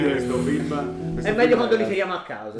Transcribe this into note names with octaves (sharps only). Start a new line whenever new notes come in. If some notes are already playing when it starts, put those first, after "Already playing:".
Already playing: E2 B3 F#4
B2
E2
C#4
F#4
E3